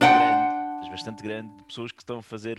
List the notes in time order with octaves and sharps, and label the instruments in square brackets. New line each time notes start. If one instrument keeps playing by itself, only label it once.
[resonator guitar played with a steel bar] D4 C5 F#5 G5